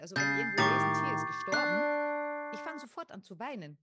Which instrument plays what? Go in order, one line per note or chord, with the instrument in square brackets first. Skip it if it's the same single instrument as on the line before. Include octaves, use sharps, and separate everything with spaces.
[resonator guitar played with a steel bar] C#3 [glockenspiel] G6 A6 C7
[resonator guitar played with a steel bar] A2 D#3 G4 [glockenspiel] C#6 D6 A6
[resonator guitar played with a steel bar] D4 [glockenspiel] F#6 C7